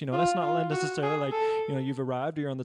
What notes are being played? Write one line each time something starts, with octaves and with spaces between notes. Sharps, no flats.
F4
F4
F#4
G#4
A4